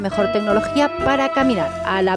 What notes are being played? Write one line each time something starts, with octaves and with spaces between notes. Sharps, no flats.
E4 E5